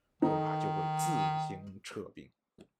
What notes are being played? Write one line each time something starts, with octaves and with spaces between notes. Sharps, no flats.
D#3 D#4 A4